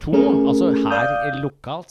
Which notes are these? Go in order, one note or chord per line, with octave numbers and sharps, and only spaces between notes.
A3 C#4 G#4 A#4
D5 F5 D#6 G6